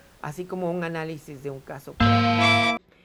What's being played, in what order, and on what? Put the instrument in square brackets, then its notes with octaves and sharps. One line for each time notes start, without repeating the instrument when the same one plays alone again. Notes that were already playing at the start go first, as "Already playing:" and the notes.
[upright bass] G#2 [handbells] A#3 [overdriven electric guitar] F5 A5
[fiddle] E4 D6